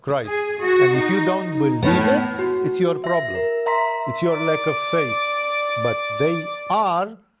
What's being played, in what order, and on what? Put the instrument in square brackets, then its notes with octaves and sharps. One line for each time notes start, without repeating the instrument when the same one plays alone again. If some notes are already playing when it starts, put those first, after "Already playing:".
[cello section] G#4
F#4
D#4
[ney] D#4
[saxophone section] A2 [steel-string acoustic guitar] B3 [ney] C#5
[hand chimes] F#4
E5 A#6
A#4
E5 A#5 C6 B6
[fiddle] D5 D6